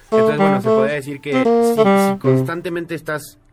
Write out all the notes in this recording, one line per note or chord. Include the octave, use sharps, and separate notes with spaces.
A3
G3
A3
C4
A#3
A3
G3
C3